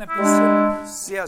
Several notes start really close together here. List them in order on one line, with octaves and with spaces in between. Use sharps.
E4 G#3 G3 D4